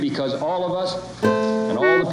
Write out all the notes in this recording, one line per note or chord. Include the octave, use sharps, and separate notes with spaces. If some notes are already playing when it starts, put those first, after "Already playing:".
A3 C5
F#4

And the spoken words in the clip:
because all of us and all the